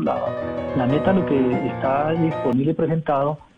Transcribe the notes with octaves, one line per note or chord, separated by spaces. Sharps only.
C#5
D5
B2 D#5
D5
E2
D5
E2 C#5
C5
B2 D5
B2 D#5
B2
B2
E2
F3 F5
A#2
A#2 F#5
F3
F3 F#5
F3 D#5